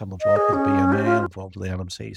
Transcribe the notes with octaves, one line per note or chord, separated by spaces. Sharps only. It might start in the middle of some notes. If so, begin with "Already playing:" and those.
D#5
G#4
C#4
G4
F4